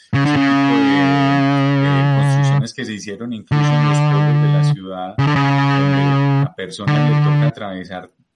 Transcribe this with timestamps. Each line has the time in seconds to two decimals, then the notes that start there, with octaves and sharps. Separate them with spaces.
0.14 C#3
0.25 D3
0.36 C#3
3.52 D3
5.19 C#3
5.27 D3
5.36 C#3
6.87 D3